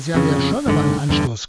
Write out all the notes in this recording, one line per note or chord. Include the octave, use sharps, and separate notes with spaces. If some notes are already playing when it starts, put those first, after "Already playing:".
F2 C#3
F#1 G#2 D3
E2 G2 D3